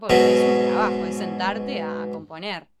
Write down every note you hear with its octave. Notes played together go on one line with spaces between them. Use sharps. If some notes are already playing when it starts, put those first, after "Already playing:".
G#2 B2 F#3